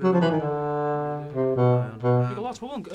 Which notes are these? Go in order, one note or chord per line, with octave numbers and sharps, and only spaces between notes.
F#3
F3
E3
D#3
D3
C3
B2
B2